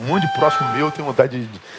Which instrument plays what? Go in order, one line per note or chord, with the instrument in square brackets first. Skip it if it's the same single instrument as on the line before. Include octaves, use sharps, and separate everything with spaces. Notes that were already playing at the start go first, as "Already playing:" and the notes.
[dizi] G5
[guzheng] G#4 A4